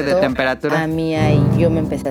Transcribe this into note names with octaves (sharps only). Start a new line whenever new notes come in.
C2 F2 B2 D3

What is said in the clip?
trayecto, temperatura. a mí ahí yo me empecé